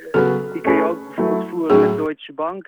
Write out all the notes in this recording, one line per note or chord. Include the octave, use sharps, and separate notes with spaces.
C#3 F#3 B3 F#4 A4 B4
A3 C#4 G#4 B4
F#3 A3 E4
A2 F#3 C#4 G#4